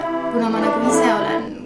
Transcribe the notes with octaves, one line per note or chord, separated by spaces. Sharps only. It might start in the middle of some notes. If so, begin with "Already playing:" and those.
Already playing: C3 E4
E3
F2
E3
C3 D4
F2 D4
E3 E4
D2
D3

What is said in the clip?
kuna ma nagu ise olen